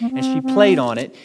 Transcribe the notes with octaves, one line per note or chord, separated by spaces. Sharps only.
A#3
C4
C4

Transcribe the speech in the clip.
and she played on it.